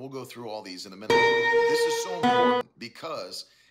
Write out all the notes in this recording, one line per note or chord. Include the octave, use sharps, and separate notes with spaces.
A#4
B3